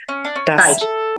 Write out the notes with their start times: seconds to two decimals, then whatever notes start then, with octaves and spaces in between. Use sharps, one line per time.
0.08 C#4
0.25 D4
0.36 C#4
0.58 E4
0.81 A4